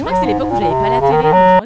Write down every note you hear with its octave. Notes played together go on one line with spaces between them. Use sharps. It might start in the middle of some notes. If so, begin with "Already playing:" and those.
F#3
G#2
G#2
A#2
A#2
C3
C#3
D#3
D#3
F#3